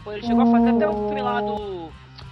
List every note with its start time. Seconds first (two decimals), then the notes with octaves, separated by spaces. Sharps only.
0.23 A#3
0.76 G#3